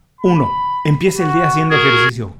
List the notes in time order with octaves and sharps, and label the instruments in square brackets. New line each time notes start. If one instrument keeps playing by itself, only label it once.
[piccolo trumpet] B5
F#4
[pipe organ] F#4 G#4 A#4 [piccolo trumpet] G#6